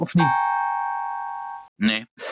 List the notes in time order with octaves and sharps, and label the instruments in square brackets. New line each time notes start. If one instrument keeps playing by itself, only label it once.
[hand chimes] G5 G#5 A#5 C#6 G6